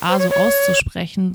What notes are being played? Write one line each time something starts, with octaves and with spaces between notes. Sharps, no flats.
C5
C#5
C#5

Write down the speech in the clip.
A so auszusprechen,